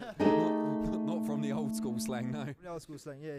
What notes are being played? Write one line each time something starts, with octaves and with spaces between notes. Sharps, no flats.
A3 D#4 G4 G#4 A#4